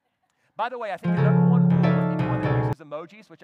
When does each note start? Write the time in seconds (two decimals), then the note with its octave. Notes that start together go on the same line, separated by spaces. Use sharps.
1.04 F3 G#3
1.17 C#3 C#4 A4 A#4
1.70 F#1
1.83 D#4 A4 C#5 D5 E5 F5
2.19 C2 B2 D#6
2.43 C#2 B2 C#4 A4 D5